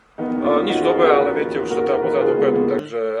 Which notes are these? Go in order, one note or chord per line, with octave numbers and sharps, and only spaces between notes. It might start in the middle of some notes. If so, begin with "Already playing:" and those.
D#3 B3 D#4
D#2
C#4 F4
D#2
D#3 D#4 F#4
F4 G#4
D#3
F#4 A#4
D#2 G#4 B4
D#2 G#4 B4
D#3
D#3
D#2 F#4 A#4
D#2
D#3 B4
A#4
C#3 F4 G#4
D#2 G#3 B3
B3
D#2 A#3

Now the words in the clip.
Uh, nič dobré, ale viete, už sa teda pozerať dopredu, takže...